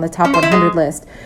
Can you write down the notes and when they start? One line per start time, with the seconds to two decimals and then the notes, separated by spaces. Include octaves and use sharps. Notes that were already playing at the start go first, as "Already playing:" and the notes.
0.25 C#4
0.34 C5
0.43 E4
0.51 G#3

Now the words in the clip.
the top 100 list.